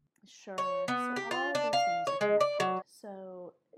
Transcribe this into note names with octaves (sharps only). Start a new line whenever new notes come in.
C#5
B3
G4
F4
D4
F5
C#5
G#3
D5
F#3